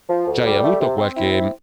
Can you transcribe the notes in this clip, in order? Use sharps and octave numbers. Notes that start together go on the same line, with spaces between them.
F3
D2
G3
A3
C3
C4
E4
C4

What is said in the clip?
Ci hai avuto qualche